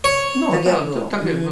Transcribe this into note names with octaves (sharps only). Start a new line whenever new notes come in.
C#5